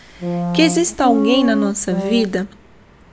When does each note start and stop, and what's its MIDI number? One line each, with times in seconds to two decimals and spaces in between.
0.22 0.79 53
1.00 1.67 61
1.91 2.23 55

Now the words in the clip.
Que exista alguém na nossa vida